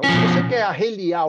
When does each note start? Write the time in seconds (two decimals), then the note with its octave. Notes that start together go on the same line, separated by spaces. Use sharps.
0.04 C#4
0.09 F3
0.14 B2